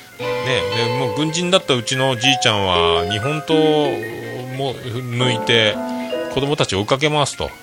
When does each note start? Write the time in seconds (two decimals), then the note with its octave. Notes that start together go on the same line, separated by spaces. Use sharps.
0.20 B2 D4 B4 C6
0.72 A4
1.93 G#6
2.24 F#5
2.52 A5
2.75 G#4
2.96 F5
3.10 F#6
3.23 D#6
3.52 D4
3.85 F4
4.03 A#6
5.20 F#3 A3 D4 C5 A5 E6
5.73 B3 E5 A5
6.10 E4 B4 D#5 F7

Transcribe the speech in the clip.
ねでもう軍人だったうちのじいちゃんは日本刀も抜いて子供たちを追いかけ回すと。